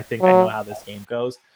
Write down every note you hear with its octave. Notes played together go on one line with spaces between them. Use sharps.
F#3